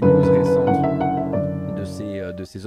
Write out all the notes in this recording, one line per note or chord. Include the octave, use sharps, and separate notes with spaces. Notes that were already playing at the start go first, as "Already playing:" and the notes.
F#1 F#2 D3 B4
B4
B4
F#1 F#2 D3 F#5
E5
F#5
E5
F#1 F#2 D3 D5